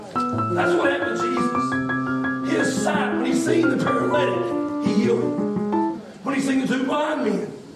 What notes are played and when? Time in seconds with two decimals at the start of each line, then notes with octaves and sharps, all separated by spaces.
0.15 B3 E6
0.33 A2
0.38 E6
0.50 F3
0.61 F6
0.67 F4
0.85 F4 G#6
1.02 F4 G#6
1.19 F4 E6
1.37 B3 D6
1.55 C3 D6
1.72 C3 G#6
1.89 C3 G#6
2.07 C3 F6
2.24 C3 G#6
2.42 C3
2.59 C4 G#6
2.77 G#3
2.94 G#3
3.12 E4
3.29 E4
3.46 B2
3.63 C4 F6
3.81 C4
3.87 D6
3.99 B2
4.11 B5
4.16 B2
4.33 F4
4.51 D4
4.68 D4
4.86 G#3
5.03 B2
5.21 D4
5.38 G#3
5.56 G#3
5.72 E4 A5